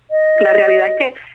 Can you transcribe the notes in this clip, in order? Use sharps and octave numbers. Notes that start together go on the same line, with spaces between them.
D#5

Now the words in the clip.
La realidad es que